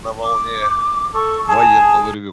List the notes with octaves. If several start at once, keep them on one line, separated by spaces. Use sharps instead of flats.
D6
A4 C#6
G#4 A5